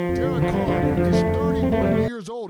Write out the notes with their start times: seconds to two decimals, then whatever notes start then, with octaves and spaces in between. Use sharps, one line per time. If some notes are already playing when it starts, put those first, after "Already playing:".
Already playing: F3
0.09 F2
0.23 D3
0.38 D3 F3
0.53 G2 G3
0.68 D3 F3
0.82 F2 D3
0.97 F2 F3
1.12 D3 A3
1.27 F2
1.42 F2
1.57 F2
1.63 C4
1.72 F2 A3
1.81 G3
1.87 C3 A3